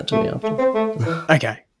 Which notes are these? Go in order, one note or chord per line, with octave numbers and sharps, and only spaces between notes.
A3
A3
C4
A3
E3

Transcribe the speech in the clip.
that to me after. Okay.